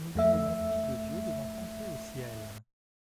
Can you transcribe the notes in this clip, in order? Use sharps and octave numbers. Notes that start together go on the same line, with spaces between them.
F2 A3 E5